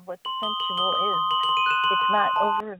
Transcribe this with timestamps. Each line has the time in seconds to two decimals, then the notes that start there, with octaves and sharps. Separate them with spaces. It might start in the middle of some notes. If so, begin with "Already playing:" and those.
0.25 C6 F#7
0.43 D#6 G7
0.60 C6 F#7
0.78 D#6 G7
0.95 D#6
1.13 C6
1.31 C6 F#7
1.43 F#7
1.49 C6
1.57 D#7
1.66 F#6 E7
1.84 C6 F#7
2.01 C6
2.18 C6
2.36 A5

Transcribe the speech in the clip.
what sensual is. It's not over